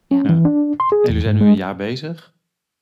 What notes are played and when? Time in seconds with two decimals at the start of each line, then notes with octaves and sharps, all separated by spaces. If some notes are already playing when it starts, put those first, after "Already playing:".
0.11 C#4
0.29 E3
0.45 D4
0.80 C6
0.92 G#4
1.10 E2
1.26 G#2
1.41 G#3